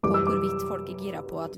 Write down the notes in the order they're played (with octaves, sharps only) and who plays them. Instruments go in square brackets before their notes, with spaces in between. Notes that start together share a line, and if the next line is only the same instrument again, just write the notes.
[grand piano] F#2 E3 G3 D6
E6
D6